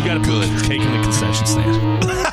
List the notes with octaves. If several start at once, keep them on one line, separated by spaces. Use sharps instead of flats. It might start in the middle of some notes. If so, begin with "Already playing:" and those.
Already playing: A2
D#4
A2
D#4
E4
D#4
F#4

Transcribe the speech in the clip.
We got to put cake in the concession stand.